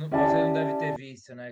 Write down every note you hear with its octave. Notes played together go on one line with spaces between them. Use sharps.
C#4 E4 G4 D5 G#5 A5